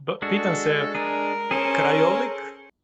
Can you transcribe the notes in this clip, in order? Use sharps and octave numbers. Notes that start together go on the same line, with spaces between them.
G#3 D4 F#4 A4
G#3 D4 G#4 A#4
C#4 G#4 A4 C5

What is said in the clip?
pitam se, krajolik